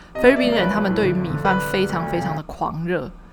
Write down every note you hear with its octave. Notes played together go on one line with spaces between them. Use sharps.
C3 D#5
E5
C3
D5
C#2
A#4
B1 B4
B1
A2
D3
F2
D3
C2 B4
C2
C2
D2
D2
C#3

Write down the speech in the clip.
菲律宾人他们对于米饭非常非常的狂热。